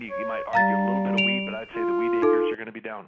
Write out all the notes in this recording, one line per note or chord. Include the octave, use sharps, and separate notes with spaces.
C#5
G3 F5 A#5 A6
D7 F7
F4
D#4 A4